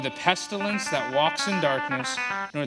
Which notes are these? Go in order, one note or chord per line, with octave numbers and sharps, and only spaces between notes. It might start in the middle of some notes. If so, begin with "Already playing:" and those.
Already playing: D4
D4
C#4
C4
D4
D4
D4
D4
C#4
D4
D4
D4
C#4
B3
C4
B3
G3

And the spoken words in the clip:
the pestilence that walks in darkness, nor